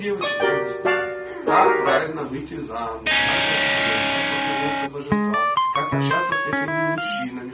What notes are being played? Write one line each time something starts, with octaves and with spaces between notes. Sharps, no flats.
D5 C#6 D#6
F#4 G4 A#4 D5 G5
F#4 D5 F5 A5
D#4 G#4 A#4 C#5
F#4 G4 A#4 F5
C#5 D5 F#5 C#6
C#4 D#4
G#3
D5
C6
C#6
C#3
C5
C#5
C#4
E4
F5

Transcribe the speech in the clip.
девочек и объясняет, как правильно выйти замуж, как готовить, как поклоняться божествам, как общаться с этими мужчинами,